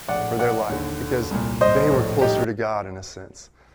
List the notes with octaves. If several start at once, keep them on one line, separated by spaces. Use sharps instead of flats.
A#1 A2 D5 F#5
D5 F#5
D#2 D3
C2 A#2
C5 D#5
A#1 A2
D#4 G4